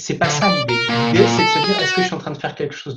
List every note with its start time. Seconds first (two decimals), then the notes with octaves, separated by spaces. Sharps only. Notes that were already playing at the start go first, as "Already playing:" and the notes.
0.24 D3
0.42 D5
0.69 A#4
0.89 A#2
1.15 A#2
1.38 A4
1.64 G#4
1.79 F#4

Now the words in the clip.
Ce n'est pas ça l'idée. L'idée, c'est de se dire est-ce que je suis en train de faire quelque chose